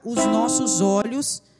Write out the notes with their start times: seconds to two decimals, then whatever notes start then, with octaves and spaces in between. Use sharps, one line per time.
0.17 C4 D#4 E4 E5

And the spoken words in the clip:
os nossos olhos,